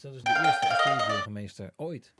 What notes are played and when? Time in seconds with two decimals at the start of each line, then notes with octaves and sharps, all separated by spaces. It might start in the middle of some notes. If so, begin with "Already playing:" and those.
0.26 G5
0.35 F5
0.44 G5
0.62 G5
0.70 F5
0.79 D#5
0.87 F5
0.99 D#5
1.09 D5